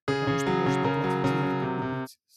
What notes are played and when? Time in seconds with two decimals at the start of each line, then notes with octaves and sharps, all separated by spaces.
0.08 C#3 G#4
0.27 C#3
0.47 F#3
0.66 C#3
0.84 C#3 A#4
1.04 F#3
1.24 C#3
1.43 F#3
1.62 C3
1.82 C3